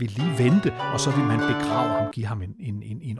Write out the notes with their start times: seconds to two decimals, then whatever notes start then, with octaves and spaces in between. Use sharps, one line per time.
0.19 A#2 A#3 C#4 E4 G4
0.48 F#4 A4 C#5
0.79 C#3 G4 B4 D5
1.09 D3 D4 F4 A#4 C#5
1.39 E4 A4 D5 F#5
1.69 E4 A4 C5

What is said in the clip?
vil lige vente, og så vil man begrave ham, give ham en, en, en, en